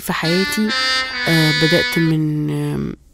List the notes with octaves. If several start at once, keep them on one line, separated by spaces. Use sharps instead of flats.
D4
C4
B3